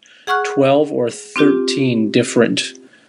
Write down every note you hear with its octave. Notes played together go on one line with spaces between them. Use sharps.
G#4 F#5 C#6 F6 F#6
C4 D4 F4 G4